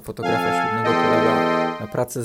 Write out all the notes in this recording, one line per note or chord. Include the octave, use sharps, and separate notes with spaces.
F2 A4 F5 G#5
E2 D#5 G5 C6